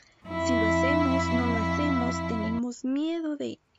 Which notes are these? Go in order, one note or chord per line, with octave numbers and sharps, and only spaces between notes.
F2 E4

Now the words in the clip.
Si lo hacemos, no lo hacemos, tenemos miedo de,